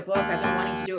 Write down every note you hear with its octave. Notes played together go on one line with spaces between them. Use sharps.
D#2
D#2